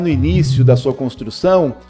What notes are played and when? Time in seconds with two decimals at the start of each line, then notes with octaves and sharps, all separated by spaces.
0.13 F#2
0.24 E2
0.35 D3
0.46 C3
0.57 B2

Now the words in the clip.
no início da sua construção,